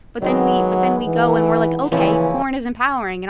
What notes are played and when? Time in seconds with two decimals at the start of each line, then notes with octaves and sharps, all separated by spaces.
0.22 D#3 F#3 G#3 B3
1.07 E3
1.92 C#3 E3 F3 A#3 C#4 E4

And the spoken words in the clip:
But then we but then we go and we're like, okay, porn is empowering and